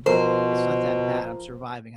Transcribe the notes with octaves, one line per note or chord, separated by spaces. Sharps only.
B2 F3 A#4 C5